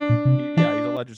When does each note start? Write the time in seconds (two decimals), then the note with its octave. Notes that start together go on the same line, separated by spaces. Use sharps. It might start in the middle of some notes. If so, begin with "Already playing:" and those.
Already playing: D4
0.09 A#2
0.25 C3
0.57 E3 D4